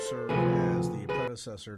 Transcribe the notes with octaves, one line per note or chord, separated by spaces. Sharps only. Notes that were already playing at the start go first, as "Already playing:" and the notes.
Already playing: A4 C5
D2 C3 F3 A3 G#4 B4
G#4 B4